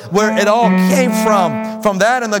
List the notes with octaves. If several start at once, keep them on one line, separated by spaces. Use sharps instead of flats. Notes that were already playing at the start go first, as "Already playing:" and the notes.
A3
F#3
A3